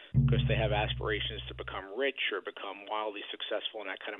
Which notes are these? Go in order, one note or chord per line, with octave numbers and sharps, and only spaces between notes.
B1 C#3 A#3